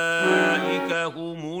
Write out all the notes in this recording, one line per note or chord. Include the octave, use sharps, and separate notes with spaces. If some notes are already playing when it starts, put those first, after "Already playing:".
F#3 D4 D#4 G#4 E5 G5
C#4 A#4